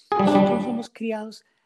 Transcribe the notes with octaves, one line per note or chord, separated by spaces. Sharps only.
G#4
G3
D4
G3